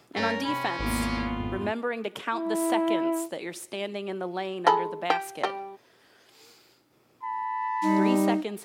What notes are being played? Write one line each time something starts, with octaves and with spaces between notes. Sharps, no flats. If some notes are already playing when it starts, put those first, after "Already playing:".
G2 A3 C#4 A#4
C3 C#4 B5
G#1 E2 A#3 B3 F4 D6
F2 G#2
E4
G#3 A4 B5
G4
G3 G4
A5 B5
G3 D#4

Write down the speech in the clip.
And on defense, remembering to count the seconds that you're standing in the lane under the basket. Three seconds